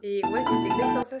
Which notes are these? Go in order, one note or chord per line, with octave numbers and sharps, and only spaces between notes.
E2 A5
A5
B2 A3 E4 B5
E2 A5
G5